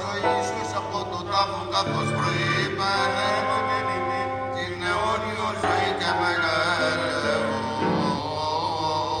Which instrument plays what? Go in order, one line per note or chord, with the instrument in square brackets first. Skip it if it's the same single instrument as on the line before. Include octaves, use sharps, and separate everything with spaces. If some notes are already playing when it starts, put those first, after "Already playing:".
[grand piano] E4 B4 E5 F#5 A5
[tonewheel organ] A2 D3 D5 G5 D6 F#6
[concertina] C4 [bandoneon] F#5 [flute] C6
[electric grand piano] G2 G4 G#4 E5 F#5 G5
E5 F#5 G#5 A#5 F#6
F6 G#6
C4 A#4 D#5
A3 A#4 C#5 D5
E3 F#3 A3 C#4 D#4